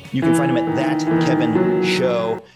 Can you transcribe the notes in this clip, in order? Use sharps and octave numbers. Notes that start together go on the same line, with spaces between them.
E3
D#3
E3
D#3
F#3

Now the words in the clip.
You can find him at That Kevin Show.